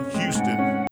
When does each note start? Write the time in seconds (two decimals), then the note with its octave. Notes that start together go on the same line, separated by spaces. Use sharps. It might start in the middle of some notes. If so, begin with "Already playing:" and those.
Already playing: C#4
0.14 G#3 G5
0.35 G#2 F#5
0.59 C#4